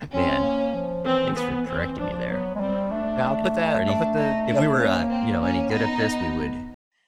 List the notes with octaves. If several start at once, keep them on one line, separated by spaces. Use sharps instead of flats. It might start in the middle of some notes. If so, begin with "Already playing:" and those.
C4 C#4
A#3
F3
E3 C4
B3
C4
F3 D4
F#3 B3
G#3
G3 C4
A3 D4
D4
D#4
D4
A#3 C#4
C4
C#4
B3 D#4